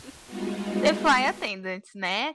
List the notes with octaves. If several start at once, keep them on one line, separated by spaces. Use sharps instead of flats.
G3 G#3 B3 D#4 F4 F#4